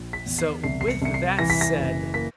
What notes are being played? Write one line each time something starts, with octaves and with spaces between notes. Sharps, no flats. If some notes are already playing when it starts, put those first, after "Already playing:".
Already playing: A#1
B6
E2
C7
C2 C7
C7
C#7
C2 C#7
C7
E3 A#6
B6
A#6
F#1
A#3 B6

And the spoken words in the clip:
So, with that said,